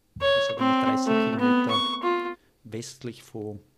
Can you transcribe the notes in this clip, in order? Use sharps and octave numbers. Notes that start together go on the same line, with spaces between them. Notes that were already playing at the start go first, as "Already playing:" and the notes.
C#5
C4
A3
B3
C#6
F4